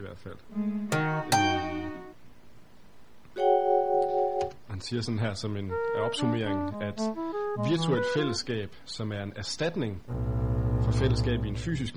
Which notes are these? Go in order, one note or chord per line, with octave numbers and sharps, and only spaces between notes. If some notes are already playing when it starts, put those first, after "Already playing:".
G#3 A3
D#3 D#4 F#4
D#4 F#4 G5
F#4 G#4 C#5 F#5 G5
A#4
D4
D4
G#3
A3
E4
G#4
G#3
E3
B4
F4
B1 A2